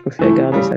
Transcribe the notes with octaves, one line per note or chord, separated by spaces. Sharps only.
E3 A3 E4
C#3 G3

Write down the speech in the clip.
préfère garder ça